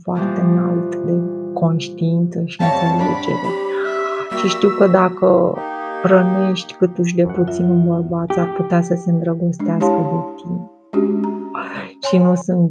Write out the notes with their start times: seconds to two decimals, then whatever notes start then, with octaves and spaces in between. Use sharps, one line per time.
0.15 A#2 E3 F3 G3
2.60 F#2 G3 C4 C#5 E5 F5 A5
3.01 D4 B5
3.45 G4
3.85 E5
4.31 G3 A#3 F#4 E6 B6
5.54 A#3 D#4 G4
7.25 F#2 F#5
7.48 F4 E5
8.30 G4
9.59 G#3 D4
9.80 E4 G4 C#5 F5 A5 C6
10.93 G#3 C#4 D4 F#4 G4
11.24 A#5
12.03 C#5 G#5 C6